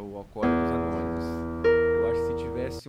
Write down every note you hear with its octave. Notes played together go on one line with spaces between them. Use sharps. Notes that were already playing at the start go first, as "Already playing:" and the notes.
E2
A#4